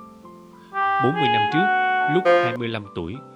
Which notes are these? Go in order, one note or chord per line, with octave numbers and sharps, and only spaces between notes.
G4
G#4
F#4
F3